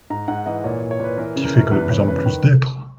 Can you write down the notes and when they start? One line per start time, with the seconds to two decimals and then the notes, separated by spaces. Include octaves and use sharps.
0.10 G#2 A#5
0.28 G#2 F#5
0.46 E3 D#5
0.64 A#2 C#5
0.82 A#2
0.91 C#5
1.00 A#2 B4
1.18 E3 A#4
1.36 C#3
1.45 A#4
1.54 F#2
1.71 E2 B4
1.89 E2 C#5
2.07 C#3 B4
2.26 D#3